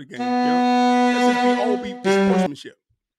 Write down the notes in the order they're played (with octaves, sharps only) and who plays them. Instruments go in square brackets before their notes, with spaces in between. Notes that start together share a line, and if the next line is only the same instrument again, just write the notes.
[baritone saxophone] B3
G3
F#3